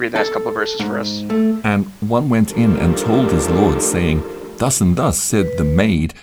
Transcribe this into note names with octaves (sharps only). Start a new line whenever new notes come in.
A4
G#2
A3
D#3 F3 G3 A3 D4 A4
B4